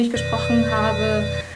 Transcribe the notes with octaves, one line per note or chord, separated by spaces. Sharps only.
F2 B2 D#3 B4 D5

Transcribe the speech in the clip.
ich gesprochen habe,